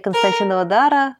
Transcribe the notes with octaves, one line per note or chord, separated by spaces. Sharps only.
A#4